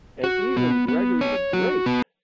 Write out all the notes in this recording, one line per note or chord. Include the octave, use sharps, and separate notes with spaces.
F#4
B3
B3
C#5
F#4
B3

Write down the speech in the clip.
And even Gregory the Great,